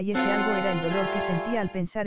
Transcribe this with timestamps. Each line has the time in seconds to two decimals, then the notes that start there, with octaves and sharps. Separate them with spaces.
0.14 F#3 C4 F4 A4 F#5 C6
0.90 G3 A3 E5 G#5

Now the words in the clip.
y ese algo era el dolor que sentía al pensar